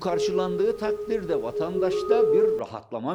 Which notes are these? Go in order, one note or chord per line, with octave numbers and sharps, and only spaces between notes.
G#4
G#4
F#4
G#4
A4
A4